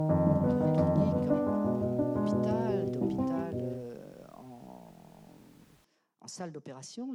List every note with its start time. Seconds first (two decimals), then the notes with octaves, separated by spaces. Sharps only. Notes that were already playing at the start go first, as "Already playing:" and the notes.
Already playing: D#3
0.09 F2
0.27 G1
0.44 B3
0.60 D#3
0.78 F2
0.95 G1
1.12 B3
1.30 D4
1.46 G#3
1.64 B2
1.81 B2
1.98 D4
2.16 G#3
2.32 B2
2.50 B2
2.68 G3
2.84 B2
3.01 C2
3.18 C4
3.36 G3
3.52 B2